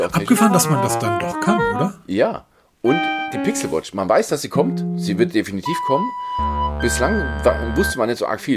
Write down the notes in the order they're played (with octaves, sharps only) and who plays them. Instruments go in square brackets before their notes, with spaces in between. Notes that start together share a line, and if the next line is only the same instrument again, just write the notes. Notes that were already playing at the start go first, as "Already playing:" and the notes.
[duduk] G#4
B3
D#3
G3
A#2
F4
F3
D#4
F4
A#4
B3
[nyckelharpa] D#4 G5
C#4
[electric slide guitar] F3 G#4
[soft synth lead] B5
[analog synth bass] D2
[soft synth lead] G6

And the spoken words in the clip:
Auch. Abgefahren, dass man das dann doch kann, oder? Ja. Und die Pixel Watch, man weiß, dass sie kommt. Sie wird definitiv kommen. Bislang wusste man nicht so arg viel.